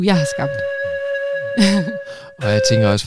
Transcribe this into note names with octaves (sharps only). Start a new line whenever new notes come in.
C#5
C5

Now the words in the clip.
jeg har skabt. Ja. og jeg tænker også,